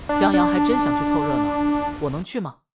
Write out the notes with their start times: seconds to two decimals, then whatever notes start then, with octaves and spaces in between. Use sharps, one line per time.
0.09 D4
0.34 D4